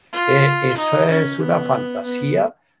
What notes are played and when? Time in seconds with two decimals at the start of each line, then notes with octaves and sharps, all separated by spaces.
0.13 F4
0.77 D#4
1.10 C#4
1.42 B3
2.05 B3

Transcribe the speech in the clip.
Eh, esa es una fantasía